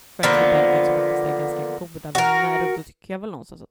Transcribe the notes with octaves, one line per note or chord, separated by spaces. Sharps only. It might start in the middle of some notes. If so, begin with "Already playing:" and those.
D3 F3 A#3 B3
F#4 A#4